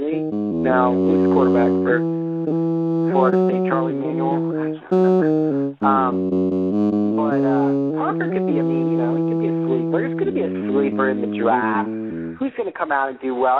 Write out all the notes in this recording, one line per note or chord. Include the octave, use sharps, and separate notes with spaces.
D#3
G#2
E2
F#2
E3
D#3
E3
F#3
F#3
F#3
E3
C#3
D#3
E3
E3
D#3
F#3
D#3
C#3
G#2
F#2
F#2
F#2
F#2
G#2
G#2
A2
C#3
D#3
E3
F#3
E3
E2
F#2
G#2
G#2
B2
A2
G#2
A2
E2